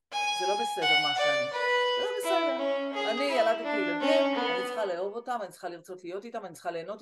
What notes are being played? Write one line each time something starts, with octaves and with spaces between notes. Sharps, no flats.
G#5
F#5
D5
B4
E4
C#4
G#4
E4
D4
C#4
B3